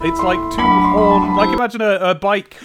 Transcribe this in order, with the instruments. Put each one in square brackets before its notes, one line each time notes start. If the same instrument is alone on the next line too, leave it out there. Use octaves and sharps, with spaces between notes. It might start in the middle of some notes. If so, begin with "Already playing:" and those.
Already playing: [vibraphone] E4 A4 E5 [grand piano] B5
[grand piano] C6
[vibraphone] F#3 A3 D4 [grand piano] B5
[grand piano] B5
C6
B5
A5
B5
[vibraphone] E4 G4 C5